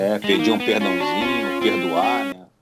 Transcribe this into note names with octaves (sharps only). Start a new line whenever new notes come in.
G#3
A3 E4
A#3 D#4
B3
C#4 F4
D4 F#4
C#4 F4
C4
F4
C#4 F#4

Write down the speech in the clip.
É, pedir um perdãozinho, perdoar, né?